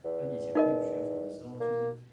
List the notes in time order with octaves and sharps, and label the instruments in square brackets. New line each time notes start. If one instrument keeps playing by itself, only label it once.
[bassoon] E2
[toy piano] D#4 A#4 D#5
[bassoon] A#3